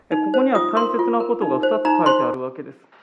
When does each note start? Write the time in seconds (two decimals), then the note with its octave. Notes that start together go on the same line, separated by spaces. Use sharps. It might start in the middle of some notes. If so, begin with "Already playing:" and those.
0.12 D#4
0.34 C5
0.55 F4 D#6
0.77 A#4 C6
0.99 F4
1.20 A#4
1.42 D#4
1.63 C5
1.85 D#4 A#5
2.06 C5 C6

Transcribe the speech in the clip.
ここには大切なことが2つ書いてあるわけです。